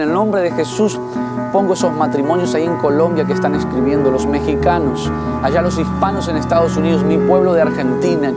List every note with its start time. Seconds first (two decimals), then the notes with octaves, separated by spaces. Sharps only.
0.07 B2
0.30 B2
0.50 B2
0.72 F#4
0.94 B2
1.15 B2
1.37 B2
1.58 B3
1.80 B2
2.02 B2
2.24 F#4
2.45 B2
2.66 B2
2.89 F#3
3.09 F#3
3.31 F#4
3.54 D#2
3.75 C#3
3.96 D#2
4.18 D#2
4.39 C#3
4.60 D#2
4.83 D#2
5.05 D#2
5.26 B2
5.47 F#3
5.68 F#3
5.91 C#4
6.13 B2
6.34 B2
6.55 F#3
6.78 F#3
6.99 C#3
7.20 C#3
7.42 C#3
7.63 B3
7.85 C#3
8.06 B3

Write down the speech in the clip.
el nombre de Jesús, pongo esos matrimonios ahí en Colombia que están escribiendo, los mexicanos, allá los hispanos en Estados Unidos, mi pueblo de Argentina,